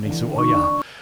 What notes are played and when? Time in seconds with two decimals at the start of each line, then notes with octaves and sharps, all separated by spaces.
0.05 D3 E3
0.38 D#4 C#6
0.54 D4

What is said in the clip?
Nicht so, oh ja,